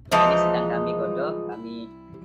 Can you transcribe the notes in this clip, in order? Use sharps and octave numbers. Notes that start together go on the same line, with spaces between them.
E3 F3 G#3 D#4